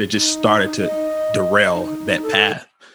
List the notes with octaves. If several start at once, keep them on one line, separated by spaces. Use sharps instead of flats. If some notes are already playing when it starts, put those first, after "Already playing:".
D#4
D#5
D#4
A4